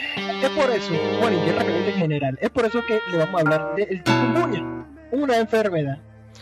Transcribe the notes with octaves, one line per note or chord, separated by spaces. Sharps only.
G3
G#2 A#4
A#4
D#3 D4 D#4 F6
B2 E4 C#5 A5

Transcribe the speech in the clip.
Es por eso, bueno, en tierra caliente en general, es por eso que le vamos a hablar del chikungunya, una enfermedad,